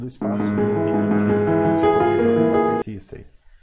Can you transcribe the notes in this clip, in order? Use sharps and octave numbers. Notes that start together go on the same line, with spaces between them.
G#2
G#2
G#3
E3
G#2
G#2
G#3
E3
E3
G#4
F4
A#3
E3
G#4